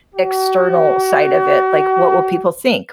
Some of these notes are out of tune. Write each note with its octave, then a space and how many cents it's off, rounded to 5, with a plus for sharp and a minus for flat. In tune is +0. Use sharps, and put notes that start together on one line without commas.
F#4 +40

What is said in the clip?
external side of it like what will people think?